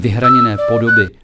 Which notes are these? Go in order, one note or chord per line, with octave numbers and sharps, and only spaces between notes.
E6
D5
F#6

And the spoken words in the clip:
vyhraněné podoby